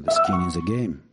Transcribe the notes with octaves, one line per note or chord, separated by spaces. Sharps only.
E5
E6
F#5
C#6